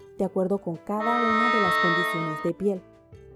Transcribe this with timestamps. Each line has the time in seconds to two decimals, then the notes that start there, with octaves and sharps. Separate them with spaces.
1.00 A3 D#4